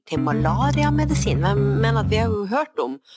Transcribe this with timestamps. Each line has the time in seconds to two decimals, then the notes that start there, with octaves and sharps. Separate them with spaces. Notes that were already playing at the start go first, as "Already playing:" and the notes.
0.16 C3 C4
0.31 A3
0.39 C2
0.48 G#3
0.62 C3 F#3
0.75 G#3
0.87 C2
1.09 C#3 F#3
1.25 G#3
1.33 C#2 F#3
1.40 E3
1.57 C#3 C4
1.80 C#2
2.02 F#2